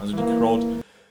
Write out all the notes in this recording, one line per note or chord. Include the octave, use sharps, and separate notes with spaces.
E3 A#3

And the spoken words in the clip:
Also die Crowd